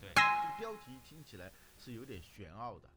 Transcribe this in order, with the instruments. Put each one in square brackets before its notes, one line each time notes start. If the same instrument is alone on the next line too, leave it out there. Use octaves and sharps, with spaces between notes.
[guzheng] G#5 [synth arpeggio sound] C6 E6 A#6